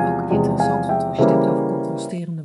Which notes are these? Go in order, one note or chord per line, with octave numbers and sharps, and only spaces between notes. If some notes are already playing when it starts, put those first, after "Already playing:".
Already playing: E2 C3 F3 G#3 F5 G#5
E2 C3 F3 G#3
F5 G#5
E5 G5
C#3 E3 G3 A#3 C#4 C5 E5